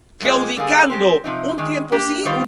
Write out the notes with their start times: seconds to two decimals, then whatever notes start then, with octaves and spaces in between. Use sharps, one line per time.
0.22 A#2 F3 G#3 C4
0.56 D3 G3 A#3 D#4 G#4
0.90 G#3 C4 G4 C5
1.24 C3 F3 C4 D#4
1.58 D#3 G#3 D4
1.92 A#3 D4 G4
2.25 D#3 G3 A#3 F4 C5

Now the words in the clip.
claudicando? Un tiempo sí, un